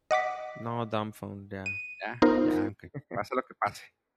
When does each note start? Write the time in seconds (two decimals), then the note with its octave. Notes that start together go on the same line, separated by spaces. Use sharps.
0.11 D#5 F#5 D6 B6
1.66 D#7
2.22 B3 D#4 F4 A#4 C5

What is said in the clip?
No, dumb phone, ya. Ya, ya, aunque pase lo que pase.